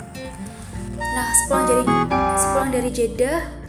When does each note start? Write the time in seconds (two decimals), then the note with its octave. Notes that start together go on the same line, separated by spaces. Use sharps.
1.01 A#5
1.52 F#3 D#4
1.87 B2 E3 G#4 C#6
2.10 F2 G3 G#5 D7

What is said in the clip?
Nah, sepulang dari sepulang dari Jeddah,